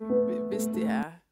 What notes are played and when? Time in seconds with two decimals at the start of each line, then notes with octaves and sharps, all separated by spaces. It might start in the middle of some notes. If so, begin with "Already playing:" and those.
Already playing: A3
0.10 B3
0.52 A3
0.74 A3